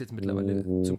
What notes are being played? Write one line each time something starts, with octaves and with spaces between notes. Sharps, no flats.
G2
F#2